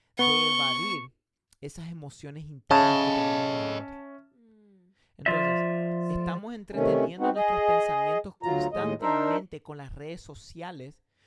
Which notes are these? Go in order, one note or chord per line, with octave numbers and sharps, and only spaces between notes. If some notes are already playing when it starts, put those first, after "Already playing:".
B3 C#6 G7
C#3 C#4 A4 D#5 E5 A5
F3 F4 D5 E5
C3 D#3 A3 C#4
B3 C4 D#4 F#4
G#4 D#5
D2 F#3 F4 A#5
D#2 A2 G#3 D#5
D4 D#4 A#4 C5 E5